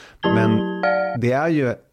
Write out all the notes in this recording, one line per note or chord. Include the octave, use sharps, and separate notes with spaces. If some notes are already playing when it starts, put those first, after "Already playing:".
F#3 E4 G4 A5 G#6 G7
D5 F5 F#5 F6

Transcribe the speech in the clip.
Men det är ju